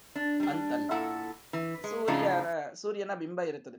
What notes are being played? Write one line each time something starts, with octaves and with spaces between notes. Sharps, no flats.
D4
G3 D4
A#2 E4 A4 F#5
E3
G#3
A2 C#3 F3 D4 D#4 F4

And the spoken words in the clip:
ಅಂತಲ್ಲ. ಸೂರ್ಯನ ಸೂರ್ಯನ ಬಿಂಬ ಇರುತ್ತದೆ.